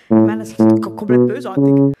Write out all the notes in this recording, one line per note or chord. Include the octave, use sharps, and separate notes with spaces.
A2
A2
B2
C#3